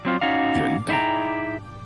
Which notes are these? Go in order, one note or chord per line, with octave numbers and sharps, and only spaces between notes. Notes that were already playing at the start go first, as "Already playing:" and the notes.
F#3 C4 F4
C#4 D#4 F#4 F5
D#4 E4 G#4 G5 A#5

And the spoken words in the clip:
人道。